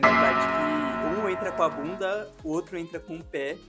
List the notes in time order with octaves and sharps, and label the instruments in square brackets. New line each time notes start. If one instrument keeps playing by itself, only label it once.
[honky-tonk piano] A#1 F#2 D6 E6 B6 C7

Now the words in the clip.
né, Prat? Que um entra com a bunda, o outro entra com o pé.